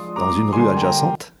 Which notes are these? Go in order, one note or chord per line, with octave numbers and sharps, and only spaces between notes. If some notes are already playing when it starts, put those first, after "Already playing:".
Already playing: F3 G#3 D4 C6 D#6
A#5 D6
D3 G3 A#3 G#5 C6
G5 A#5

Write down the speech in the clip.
dans une rue adjacente.